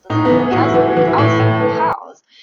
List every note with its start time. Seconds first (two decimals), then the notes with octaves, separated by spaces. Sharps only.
0.10 A2 D#4
0.25 B3
0.31 E3
0.51 A2 F#4
0.58 E4
0.74 E3 F#4
0.97 E3
1.07 E4
1.18 A2
1.40 A2
1.60 E3